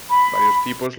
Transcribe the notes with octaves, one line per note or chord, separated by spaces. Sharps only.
B5